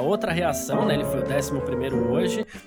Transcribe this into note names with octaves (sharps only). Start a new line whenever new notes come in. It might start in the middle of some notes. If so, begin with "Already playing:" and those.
Already playing: C3 F3 A#3
E5
E5
D2 C#3 F3 G#3 D#5
D5
C#5
C5
C5
B4
A#4
A#2 F#3 B3 A#4
A4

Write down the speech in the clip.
outra reação, né? Ele foi o 11 hoje